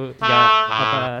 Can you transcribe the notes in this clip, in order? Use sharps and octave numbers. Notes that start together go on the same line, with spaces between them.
A3
A2